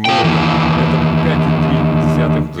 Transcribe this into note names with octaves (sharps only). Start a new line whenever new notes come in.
F4 G5
D#2 E3